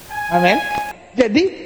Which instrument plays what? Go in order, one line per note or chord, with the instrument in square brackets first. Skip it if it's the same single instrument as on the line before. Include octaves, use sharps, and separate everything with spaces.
[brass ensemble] G#5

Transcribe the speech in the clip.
Amin. Jadi